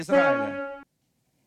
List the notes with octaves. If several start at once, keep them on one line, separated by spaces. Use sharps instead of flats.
C#4